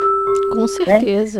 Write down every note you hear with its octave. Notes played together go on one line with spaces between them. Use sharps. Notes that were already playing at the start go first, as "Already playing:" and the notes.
Already playing: G4 E6
G4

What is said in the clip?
Com né? certeza.